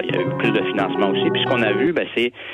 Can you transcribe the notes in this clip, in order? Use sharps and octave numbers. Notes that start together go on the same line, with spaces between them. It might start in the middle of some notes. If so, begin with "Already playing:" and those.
Already playing: F#3
C#3
C5
C#3
C#3 F#4
F#3 F#4
C#3 G#4
G3 F#4
B2
F#4
B2
B2 F#4
G3 F#4